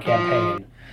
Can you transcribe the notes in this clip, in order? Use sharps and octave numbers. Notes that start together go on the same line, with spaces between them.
F3